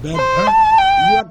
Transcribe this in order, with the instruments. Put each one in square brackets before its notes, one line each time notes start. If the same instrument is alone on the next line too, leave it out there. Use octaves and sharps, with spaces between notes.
[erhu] C5
A5
G5